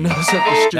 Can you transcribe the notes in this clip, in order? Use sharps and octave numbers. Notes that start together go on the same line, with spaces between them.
D6
A#5
A3 D#4 A4 C6